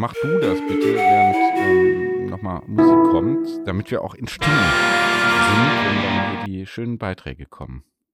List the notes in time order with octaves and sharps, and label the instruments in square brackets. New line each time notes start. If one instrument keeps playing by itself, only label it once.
[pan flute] A#4
D4
A4
G4
F#5
E4
F#4
[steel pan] E4
[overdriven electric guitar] G3 A#3 [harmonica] F4